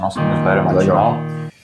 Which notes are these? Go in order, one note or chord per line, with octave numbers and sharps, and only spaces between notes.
A#2 D#3